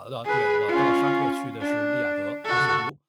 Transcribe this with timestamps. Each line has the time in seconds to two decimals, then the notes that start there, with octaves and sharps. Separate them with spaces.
0.24 G#4 B4
0.68 C#4 F4
1.60 D4
2.44 F#4 A4